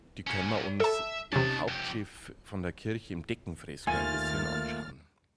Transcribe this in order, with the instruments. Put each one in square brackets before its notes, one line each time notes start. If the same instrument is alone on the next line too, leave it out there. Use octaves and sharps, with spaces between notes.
[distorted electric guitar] A#2 C#4
[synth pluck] A4 A5 [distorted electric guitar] E5
[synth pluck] C3 C#4 [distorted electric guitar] D#4 A5
[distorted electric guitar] F2 G4
[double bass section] D#2 [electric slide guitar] A3 A#3 F4 [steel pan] G#5 [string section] F6 A6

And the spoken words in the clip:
die können wir uns im Hauptschiff von der Kirche im Deckenfresko ein bisschen anschauen.